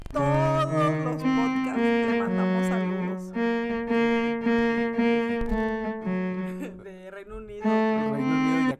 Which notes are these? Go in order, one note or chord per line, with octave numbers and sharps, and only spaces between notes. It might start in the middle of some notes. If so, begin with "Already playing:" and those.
C#3
D#3
C4
A#3
F#3
A#3
A#3
A#3
A#3
A3
F#3
A3
C4